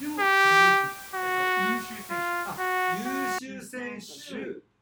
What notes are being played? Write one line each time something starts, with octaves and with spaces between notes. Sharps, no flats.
G4
F#4
F4
F#4
F#4